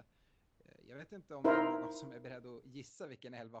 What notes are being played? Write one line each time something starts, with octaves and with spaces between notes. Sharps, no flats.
D#4 E4 A#4 C5